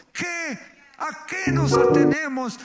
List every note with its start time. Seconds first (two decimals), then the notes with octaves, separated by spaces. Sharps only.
1.47 C#2
1.71 F#4 A#4 B4 D6
1.90 D3 F3 D4